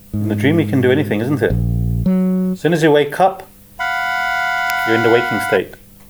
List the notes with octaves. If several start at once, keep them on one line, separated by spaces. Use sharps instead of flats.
G#2
A#1
F#3
F5 F#5 B5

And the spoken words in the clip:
In the dream, you can do anything, isn't it? As soon as you wake up, you're in the waking state.